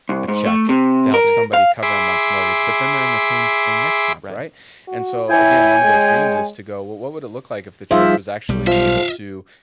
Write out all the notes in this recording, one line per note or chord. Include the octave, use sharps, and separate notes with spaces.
C2
G#2
A3
C3
A#4
F5
G#4 E5 B5 C6 D6
F#4
E4 C#5 G5 G#5
G#3
F3 G3 D#4 G#4 C5 E5 F5
B1 G3
F3 F4 E5 F5